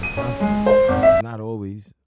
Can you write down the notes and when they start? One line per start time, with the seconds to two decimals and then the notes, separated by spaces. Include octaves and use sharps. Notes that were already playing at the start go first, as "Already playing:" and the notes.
0.03 D#7
0.17 C#4
0.40 G#3
0.66 C5
0.88 G#1
1.03 E5